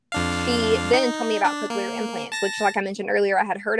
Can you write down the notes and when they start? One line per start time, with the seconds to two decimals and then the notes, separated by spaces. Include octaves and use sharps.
0.12 F2 D4 F5
0.93 D#4
1.44 D4
1.70 A#3
2.32 A5 A#6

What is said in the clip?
she then told me about cochlear implants, which, like I mentioned earlier, I had heard